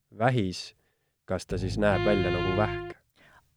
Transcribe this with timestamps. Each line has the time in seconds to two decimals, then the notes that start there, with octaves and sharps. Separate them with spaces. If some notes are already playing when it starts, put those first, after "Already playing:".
1.51 G#1
1.91 F4